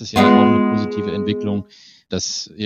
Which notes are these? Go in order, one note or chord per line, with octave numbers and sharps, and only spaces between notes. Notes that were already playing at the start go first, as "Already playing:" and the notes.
G#3 B3 F4